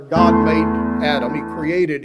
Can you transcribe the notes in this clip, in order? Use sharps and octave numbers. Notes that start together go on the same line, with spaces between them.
E2 A3 E4 C6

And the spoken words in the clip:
God made Adam, He created